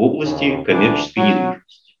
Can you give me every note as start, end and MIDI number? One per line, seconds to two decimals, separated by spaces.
0.24 0.60 39
0.24 0.60 49
0.70 1.01 38
0.70 1.01 52
0.70 1.01 62
1.17 1.49 54